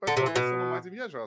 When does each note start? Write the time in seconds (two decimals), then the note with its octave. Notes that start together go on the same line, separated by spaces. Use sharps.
0.07 D3
0.17 C3
0.26 E3
0.36 B2